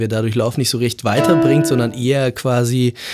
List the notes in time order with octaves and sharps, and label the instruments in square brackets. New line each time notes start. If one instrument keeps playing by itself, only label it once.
[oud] D3 E4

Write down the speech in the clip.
wir dadurch laufen, nicht so recht weiterbringt, sondern eher quasi